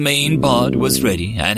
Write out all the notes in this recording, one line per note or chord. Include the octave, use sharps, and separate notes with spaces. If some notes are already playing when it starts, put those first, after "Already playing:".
C2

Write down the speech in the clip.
main pod was ready and